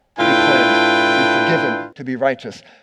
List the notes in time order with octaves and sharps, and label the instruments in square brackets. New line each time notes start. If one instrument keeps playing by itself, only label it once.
[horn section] A2 D4 E4 F4 B4 G5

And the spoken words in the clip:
to be cleansed, to be forgiven, to be righteous?